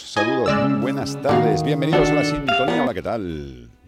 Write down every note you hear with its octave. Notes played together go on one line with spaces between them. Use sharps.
E4 D#5 G#5
C#3 G#3 D5 E6
A2 D#3 A#3 F#4 F5
D4 F#4 A4 D5
G4 F5
B3 A#4 D5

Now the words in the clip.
Saludos, muy buenas tardes. Bienvenidos a la sintonía. Hola, ¿qué tal?